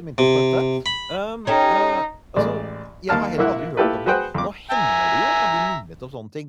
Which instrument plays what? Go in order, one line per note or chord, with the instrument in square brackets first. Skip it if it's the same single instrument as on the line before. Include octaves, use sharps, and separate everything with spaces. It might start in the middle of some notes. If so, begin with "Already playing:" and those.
[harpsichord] C3
B5
[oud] C#4 G4 A4 [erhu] D#4
[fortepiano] A1 G#3 D5
D#2 F5 A5 F6
A#1 A#3 E4 F#5
A3 E4 F4 G4 A4 B4
F#4 G#4 B4 C5 F#5 G5
F2 D6
[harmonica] E5 G#5 A#5